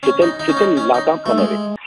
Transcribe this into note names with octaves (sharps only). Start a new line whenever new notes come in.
C#4
D#4
D#4
C#4
D#4
C#4
D#4
A3
G#3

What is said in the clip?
C'était, l'entente qu'on avait.